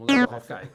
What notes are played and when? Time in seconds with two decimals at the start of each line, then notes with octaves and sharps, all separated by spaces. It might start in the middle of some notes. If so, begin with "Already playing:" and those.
0.09 C#4
0.16 B3